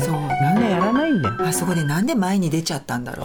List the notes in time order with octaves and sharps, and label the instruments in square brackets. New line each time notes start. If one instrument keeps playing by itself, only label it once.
[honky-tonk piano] B4
G5
F#5
G#1
C#6
G6
E6
F#3
F2
G6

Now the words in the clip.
そう。みんなやらないんだよ。あそこでなんで前に出ちゃったんだろう。